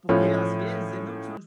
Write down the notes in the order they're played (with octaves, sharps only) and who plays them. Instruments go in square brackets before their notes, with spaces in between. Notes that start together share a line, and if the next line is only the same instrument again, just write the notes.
[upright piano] A2 F3 C#4